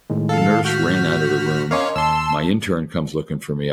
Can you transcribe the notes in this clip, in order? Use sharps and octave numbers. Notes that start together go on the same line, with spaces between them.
A2 D#3 G#3
A4 F5
F#4 F6 G6 B6
C#4 A#4 C#5 D#5 F5 C6 D6
D#2 A5 C6 E6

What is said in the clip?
The nurse ran out of the room. My intern comes looking for me.